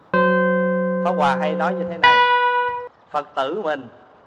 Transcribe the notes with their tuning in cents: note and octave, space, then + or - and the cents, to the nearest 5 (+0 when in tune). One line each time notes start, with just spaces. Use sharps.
F#3 +0 C5 -20
B4 -15 B5 -25